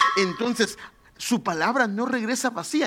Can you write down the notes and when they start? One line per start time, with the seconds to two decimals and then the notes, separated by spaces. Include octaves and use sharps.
0.01 C6 C#6 E6 G#6 A#6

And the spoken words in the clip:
Entonces, su palabra no regresa vacía.